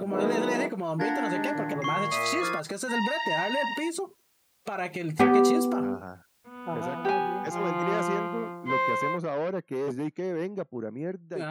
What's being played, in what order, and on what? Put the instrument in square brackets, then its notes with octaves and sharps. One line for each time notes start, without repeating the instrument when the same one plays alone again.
[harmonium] D#3 F#3 G#3 B3 D#4 E4
[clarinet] D4 [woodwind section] F4 A#4 F#5 [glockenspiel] G#6 A#6
[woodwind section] G3 G#3 D#4
A#2 D#3
[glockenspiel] C#6 C7
[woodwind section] A#2 E5 [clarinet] D#6 [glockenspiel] C7
[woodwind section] D#3 F3 E4 [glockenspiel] D6 F6 A6
[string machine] A#5
[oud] B3 G4
[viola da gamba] B3
[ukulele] G4 G#5
[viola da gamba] F3
C5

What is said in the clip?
como le decía, como Don Vito, no sé qué, porque lo más hace chispas, que ese es el brete, darle el piso para que él saque chispa. Ajá. Ajá, sí. Eso vendría siendo lo que hacemos ahora, que es de que venga pura mierda.